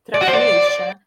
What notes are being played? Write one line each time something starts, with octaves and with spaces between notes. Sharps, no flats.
D5
F#4
C5
D5